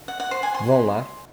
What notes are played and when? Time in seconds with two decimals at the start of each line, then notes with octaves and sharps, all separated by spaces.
0.08 F#5
0.20 F#5
0.31 C5
0.43 G#5
0.54 C6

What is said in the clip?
vão lá